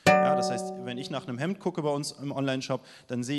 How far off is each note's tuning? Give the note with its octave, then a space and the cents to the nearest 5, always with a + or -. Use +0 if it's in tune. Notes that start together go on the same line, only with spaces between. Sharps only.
F#3 +25 D5 +30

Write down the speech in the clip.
Ja, das heißt, wenn ich nach einem Hemd gucke bei uns im Online-Shop, dann sehe